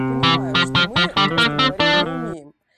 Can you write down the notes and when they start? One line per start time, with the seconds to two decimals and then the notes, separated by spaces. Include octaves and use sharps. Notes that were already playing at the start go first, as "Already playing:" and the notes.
Already playing: C3
0.23 E3
0.55 F3
0.76 F3
0.96 F3
1.17 D3 G3
1.31 E3
1.38 A#3
1.45 D3
1.59 C4
1.80 E3 D4
1.93 F3
2.06 E3